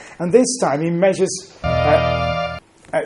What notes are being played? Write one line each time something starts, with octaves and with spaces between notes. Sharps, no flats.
E2 B2 E3 A3 D5 D#5 F5